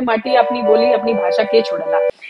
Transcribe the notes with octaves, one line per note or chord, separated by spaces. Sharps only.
A#4 D5 F#5 B5
A#4 D5 F#5 B5
B4 D5 G5
B4 D5 G5
B4 D5 G5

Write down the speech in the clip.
माटी, अपनी बोली, अपनी भाषा के छोड़ला।